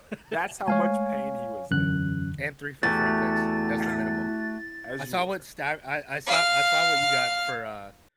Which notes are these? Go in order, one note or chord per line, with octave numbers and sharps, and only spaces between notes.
G#3 A3 C#5 F5 G#5
E1 F#2 D3 E3 F#6
E2 A3 F#4 G4 A6
F5 F6